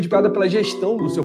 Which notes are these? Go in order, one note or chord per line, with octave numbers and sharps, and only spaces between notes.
F#3 B3 D4 G#4
F#4
G4
F#4
C#3 E3 F4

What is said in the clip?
de piada pela gestão do seu